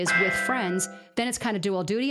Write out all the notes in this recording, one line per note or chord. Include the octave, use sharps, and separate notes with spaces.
G3 E4 B4 C5 E5 F5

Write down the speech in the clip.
is with friends, then it's kind of dual duty.